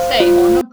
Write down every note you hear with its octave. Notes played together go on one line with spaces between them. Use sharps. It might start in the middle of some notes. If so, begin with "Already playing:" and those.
Already playing: C5 F5
F4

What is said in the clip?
se honom